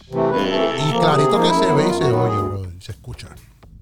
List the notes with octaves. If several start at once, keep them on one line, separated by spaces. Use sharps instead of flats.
C3 E3 A3
F2 B4
C3 E3 A3 A4
C3
F3 A#3
C3 G#4
F3 A#3
D#4
F#2 E4
D#3 F#3 B3
F#2 F4
F#4
D#3 F#3 B3
D2 G#4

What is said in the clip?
eh, y clarito que se ve y se oye, bro, y se escucha.